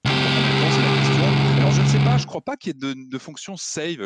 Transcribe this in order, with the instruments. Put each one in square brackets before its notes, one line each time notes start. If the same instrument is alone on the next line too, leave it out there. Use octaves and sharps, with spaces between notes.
[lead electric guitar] C#2 G4